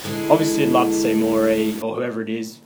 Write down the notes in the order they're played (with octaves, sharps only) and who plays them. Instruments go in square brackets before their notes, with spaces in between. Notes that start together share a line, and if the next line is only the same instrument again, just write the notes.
[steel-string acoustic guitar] D3 G#3 E4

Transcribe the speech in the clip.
obviously I'd love to see Moree or whoever it is.